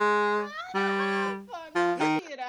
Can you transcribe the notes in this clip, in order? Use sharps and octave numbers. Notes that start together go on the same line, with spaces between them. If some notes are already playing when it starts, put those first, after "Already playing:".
Already playing: G#3
G3
F3
D#3